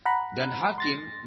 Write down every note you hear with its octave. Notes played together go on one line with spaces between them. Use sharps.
F#5 A#5 B5 F#6
C6 A6 A#6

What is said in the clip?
Dan hakim